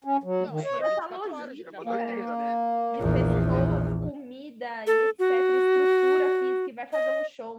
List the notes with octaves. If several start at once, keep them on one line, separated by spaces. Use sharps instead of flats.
C#4
F#3
D#3
C#5
D#5
A#3
A#1 E2
A4
F#4
D#5